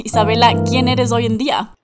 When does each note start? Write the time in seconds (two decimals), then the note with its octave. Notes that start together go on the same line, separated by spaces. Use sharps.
0.13 G2 E3 A3 F5
0.51 G2 E3 A3 A#4
0.89 A2 G3